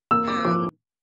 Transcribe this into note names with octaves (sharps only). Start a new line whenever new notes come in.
A#3 E6
D6
F3 D6